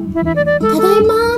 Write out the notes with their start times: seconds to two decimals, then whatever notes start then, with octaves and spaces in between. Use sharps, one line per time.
0.14 E4
0.25 E4
0.36 D5
0.46 D5
0.62 A4
0.78 A4